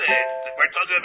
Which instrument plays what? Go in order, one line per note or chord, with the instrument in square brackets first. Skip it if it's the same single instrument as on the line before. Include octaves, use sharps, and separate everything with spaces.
[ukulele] C5 E5 A5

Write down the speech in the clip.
it, we're talking